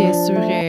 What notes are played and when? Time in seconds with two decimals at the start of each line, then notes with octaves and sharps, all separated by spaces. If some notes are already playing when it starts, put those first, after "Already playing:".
Already playing: F3 D4
0.35 A3